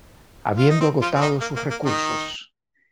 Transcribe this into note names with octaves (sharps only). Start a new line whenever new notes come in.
F4
D#4
C4
F3 F4
C4
D#3 D#4
A#3
A#3
A#3
D#3 D#4